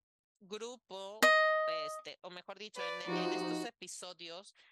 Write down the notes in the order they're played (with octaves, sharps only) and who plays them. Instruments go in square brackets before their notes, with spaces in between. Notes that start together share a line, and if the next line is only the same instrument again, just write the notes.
[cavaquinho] D#5
[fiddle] B4 D5
[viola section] F3 D#4 G4 [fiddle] F#4